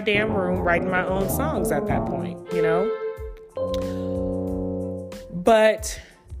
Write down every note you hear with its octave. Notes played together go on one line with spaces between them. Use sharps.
A2
F2
E2
C#3
C#3
C3
D#2
A3
G#3
A2
F3
A4 C5
F#2 C5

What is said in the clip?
damn room writing my own songs at that point, you know? But